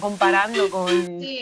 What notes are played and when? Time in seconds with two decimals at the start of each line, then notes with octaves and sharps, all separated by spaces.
0.21 F4
0.54 G4
0.88 F4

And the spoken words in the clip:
comparando con Sí.